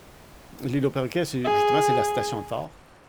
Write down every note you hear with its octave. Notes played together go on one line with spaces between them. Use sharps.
G#4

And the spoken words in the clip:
L'île au perroquet, justement, c'est la station de phare.